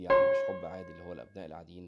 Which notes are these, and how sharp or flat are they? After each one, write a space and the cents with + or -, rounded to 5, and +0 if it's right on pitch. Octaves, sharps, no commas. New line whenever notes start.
C#5 -30 C6 +0